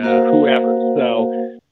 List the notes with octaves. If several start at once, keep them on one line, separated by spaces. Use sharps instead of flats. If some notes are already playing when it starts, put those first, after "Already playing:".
A#3 F#4 A#4 C5 F5 F#5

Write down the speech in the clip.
yeah. or whoever? So